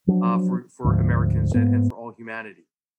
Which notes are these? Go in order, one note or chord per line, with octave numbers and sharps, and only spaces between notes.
F3 F#3 A#3 D4
D2 G#2 F3
G#2 A#3 B3